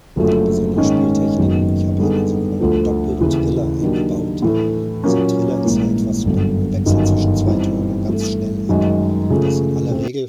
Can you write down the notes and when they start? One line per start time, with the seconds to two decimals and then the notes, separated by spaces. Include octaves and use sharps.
0.16 F#1 F#2 D3 F3 A3
0.77 G#2 D#3 G#3 C#4
1.37 F#1 F#2 D#3 F#3 B3
1.99 D3 G3 B3 D#4 G#4
2.60 D2 D3 F3
3.21 D#2 C#3 E3
3.81 D#3 F#3 A#3 D4 G4
4.42 A2 E3 A3
5.04 A#2 F#3 A#3 C#4
5.64 A#1 G#2 E3 G3 A#3
6.25 G1 F#2 D3 G3
6.86 G1 F#2 D#3
7.47 E3 G3 C4 D#4
8.08 G2 E3 A3
8.69 F#2 D#3 G#3
9.30 C#3 F3 A3
9.91 C#3 F3 A3 C4